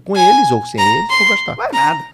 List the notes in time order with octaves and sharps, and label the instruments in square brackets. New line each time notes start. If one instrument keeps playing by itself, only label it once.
[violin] G#5
A#5
C6
A#5